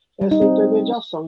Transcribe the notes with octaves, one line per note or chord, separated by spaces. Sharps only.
G3
D#4
C4